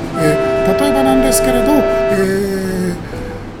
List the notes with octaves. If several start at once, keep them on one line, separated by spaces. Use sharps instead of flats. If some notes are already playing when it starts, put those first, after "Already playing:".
G4 E5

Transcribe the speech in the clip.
えー、例えばなんですけれど、えー